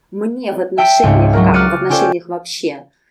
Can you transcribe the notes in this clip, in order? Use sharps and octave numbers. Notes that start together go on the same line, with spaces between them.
E5 G5 A5 E6 B6 D7
C#2 G#2 C4 C#7
F#3 F#4 A#4
D6 F6 F#6 A6 C#7 D#7
C#4 F4 G4 A4 C5 D5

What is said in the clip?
Мне в отношениях как? В отношениях вообще.